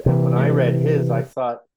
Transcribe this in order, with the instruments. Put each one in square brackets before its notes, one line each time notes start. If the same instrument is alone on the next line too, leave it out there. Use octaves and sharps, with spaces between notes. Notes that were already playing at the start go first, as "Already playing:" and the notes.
[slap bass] C3 E3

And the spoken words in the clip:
and when i read his i thought